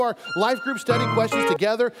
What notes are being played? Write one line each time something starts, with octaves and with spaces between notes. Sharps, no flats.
F6
A#2 D#3 A3 C6
C#4 G#4 A#4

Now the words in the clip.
our life group study questions together.